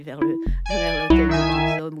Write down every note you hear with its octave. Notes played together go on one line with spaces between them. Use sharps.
E4
F1
D5 G#5
C2 F#3 E4
D#3 E5 G#5